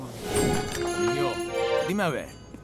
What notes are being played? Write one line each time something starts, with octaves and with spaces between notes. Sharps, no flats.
G#4 F#5
F4 F6
A#4 C5 D5 G5